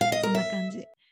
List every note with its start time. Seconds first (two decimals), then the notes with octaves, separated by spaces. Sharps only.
0.01 F5
0.12 D#5
0.23 A#4
0.35 E5